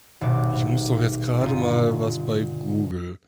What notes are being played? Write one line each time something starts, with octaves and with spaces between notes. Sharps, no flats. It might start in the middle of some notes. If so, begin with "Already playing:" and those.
D#1 G#1 B2 D6
G1 F4 D#7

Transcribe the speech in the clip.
Ich muss doch jetzt gerade mal was bei Google.